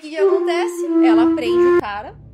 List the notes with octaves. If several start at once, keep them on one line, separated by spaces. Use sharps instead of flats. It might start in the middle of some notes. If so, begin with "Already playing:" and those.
G4
F4
F4
E4
F4